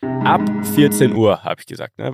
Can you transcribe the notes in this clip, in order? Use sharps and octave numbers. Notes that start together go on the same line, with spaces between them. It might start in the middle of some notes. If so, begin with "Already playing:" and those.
C3
G#2
G#2
G#2
G#2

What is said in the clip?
ab 14 Uhr, habe ich gesagt, ne?